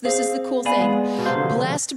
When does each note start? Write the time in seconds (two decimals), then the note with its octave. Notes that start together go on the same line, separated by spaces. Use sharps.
0.05 C4 G#4 C5 F5
0.65 B3 D5 F5 G#5 B5
0.81 G#3
1.18 B2
1.25 C3 C5 F5 C6 G6
1.35 D3
1.45 F3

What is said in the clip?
this is the cool thing. Blessed